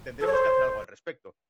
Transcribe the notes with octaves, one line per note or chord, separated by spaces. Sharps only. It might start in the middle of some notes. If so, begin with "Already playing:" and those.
A4
C#5
C5